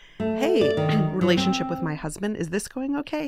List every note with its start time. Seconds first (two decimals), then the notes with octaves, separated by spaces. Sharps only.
0.20 A3
0.61 D5
0.77 D#3
1.21 F#3
1.37 C4